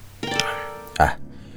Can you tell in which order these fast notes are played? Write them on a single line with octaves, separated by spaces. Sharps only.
A#4 G5 D5 A4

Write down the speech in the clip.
：“哎，